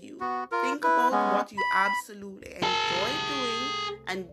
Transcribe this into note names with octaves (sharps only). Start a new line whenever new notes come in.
B3 F#4
F4 A#4
E4 B4
G#3 B3 C#4
B5
G#4 A5